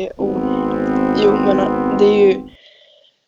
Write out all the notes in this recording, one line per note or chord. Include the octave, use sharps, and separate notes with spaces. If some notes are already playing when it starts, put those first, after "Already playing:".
G#1 B3 C4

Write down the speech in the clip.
är, åh. Jo, men äh, det är ju